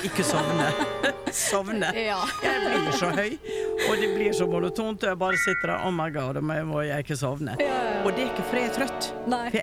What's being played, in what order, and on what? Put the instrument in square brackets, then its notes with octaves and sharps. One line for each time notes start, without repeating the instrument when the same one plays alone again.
[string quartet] A#2 [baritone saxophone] G#3 [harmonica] G4 A#4 C#5 [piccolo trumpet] D5
[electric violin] G#4
D#6
G4 G#4
[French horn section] F4 G4 A4
[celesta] F6 F#6 A#6 B6 C#7
[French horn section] D3 F#3 A3 A#3 D#4 F#4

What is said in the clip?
ikke sovne. sovne. Ja. Jeg blir så høy, og det blir så monotont, og jeg bare sitter der, oh my god, jeg, må jeg ikke sovne. Ja. Og det er ikke fordi jeg er trøtt, Nei. for